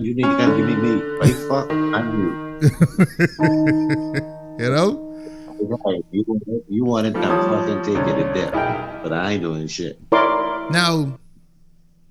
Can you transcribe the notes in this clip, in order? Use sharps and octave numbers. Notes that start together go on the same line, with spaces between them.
C#4
D3
D#3
D#3 D#4 A5
F3 G3 A3
F3 G3 C#5 A5 D#6
C2 D3 C#4 C#5
B1 E4 G#4 A#4 G5
E4 A#4 C#5 D5 C6 D6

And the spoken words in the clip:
You need to come give me me. Right? Fuck, I'm you. you know? Right. You, want- you want to come fucking take it to death, but I ain't doing shit. Now,